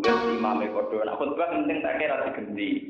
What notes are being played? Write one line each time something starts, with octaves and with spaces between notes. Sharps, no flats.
A#3 F#4